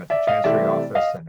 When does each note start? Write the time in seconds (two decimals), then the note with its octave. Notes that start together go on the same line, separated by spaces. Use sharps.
0.10 D5 E5
0.27 D#5 F5
0.44 C3 E3 A3 C4 D5 E5
0.95 D#5 F5